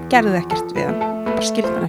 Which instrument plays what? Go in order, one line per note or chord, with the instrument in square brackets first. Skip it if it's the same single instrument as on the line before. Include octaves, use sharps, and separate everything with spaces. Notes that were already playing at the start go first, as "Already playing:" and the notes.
Already playing: [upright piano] E2
F3
F3 A4
B4
A3
A4
A3 B4
F4 C5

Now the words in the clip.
gerði ekkert við hann, bara skildi hann